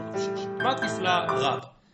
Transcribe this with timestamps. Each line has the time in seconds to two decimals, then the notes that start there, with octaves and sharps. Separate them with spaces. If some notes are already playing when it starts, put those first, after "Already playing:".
Already playing: A2 E3
0.14 G3
0.37 G3
0.59 E3 G6
0.82 A2 G6
1.06 E3 F#6
1.28 G3 D6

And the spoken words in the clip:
רב ששת. מה תפלא רב?